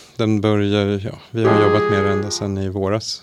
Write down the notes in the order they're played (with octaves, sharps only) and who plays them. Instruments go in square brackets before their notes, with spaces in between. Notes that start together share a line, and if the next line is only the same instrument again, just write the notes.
[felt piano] F3 G#3 G4 [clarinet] G#4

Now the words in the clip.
Den börjar, ja, vi har jobbat med det ända sedan i våras.